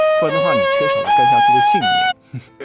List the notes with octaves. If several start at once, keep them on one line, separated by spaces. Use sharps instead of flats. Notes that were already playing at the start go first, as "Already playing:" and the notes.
Already playing: D#5
C#5
G#5
F#5